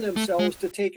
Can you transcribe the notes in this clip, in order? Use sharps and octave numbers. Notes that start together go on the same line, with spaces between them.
A3
G#3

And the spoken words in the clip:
themselves to take